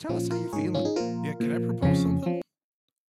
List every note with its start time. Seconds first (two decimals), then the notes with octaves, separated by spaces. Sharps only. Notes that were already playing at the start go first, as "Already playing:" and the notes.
0.09 A#2 F3 C#4 F4
0.31 F4 A#4
0.53 G#2 D#3 G#4 C#5
0.74 C#4 F4
0.85 D#4 G#4
0.96 A#2 F3 F4 A#4
1.40 A#2 F3
1.82 F2 C#3 F3 C#4
2.26 F3